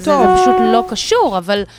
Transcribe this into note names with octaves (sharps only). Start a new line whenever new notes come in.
F#4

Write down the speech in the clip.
זה, טוב. זה פשוט לא קשור, אבל,